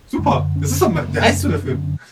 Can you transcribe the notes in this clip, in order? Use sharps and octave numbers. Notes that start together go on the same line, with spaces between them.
F#2 D3 G#3
C#4
F#2 C#3 B3
A3
B3
A3
D4
B3
F#2 D3 C#4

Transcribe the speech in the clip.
Super. Das ist doch mal, der heißt so der Film.